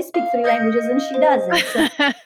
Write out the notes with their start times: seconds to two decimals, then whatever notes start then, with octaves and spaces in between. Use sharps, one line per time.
0.14 F5
0.44 D#5 G6 C#7
1.14 C5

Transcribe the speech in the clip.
speak three languages and she doesn't. So